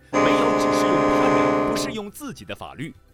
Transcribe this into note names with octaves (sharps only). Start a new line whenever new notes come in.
D2 C3 G#3 D4